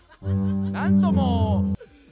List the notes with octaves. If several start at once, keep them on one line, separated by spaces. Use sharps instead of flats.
G2
G2
F2
G2